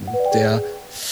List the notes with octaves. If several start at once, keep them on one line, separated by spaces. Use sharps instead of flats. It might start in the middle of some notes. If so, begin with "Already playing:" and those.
F#5
B4
D5
G5
G#4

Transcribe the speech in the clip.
Der